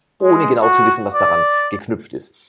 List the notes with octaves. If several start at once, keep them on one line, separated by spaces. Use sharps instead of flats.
G#3
F#4
D5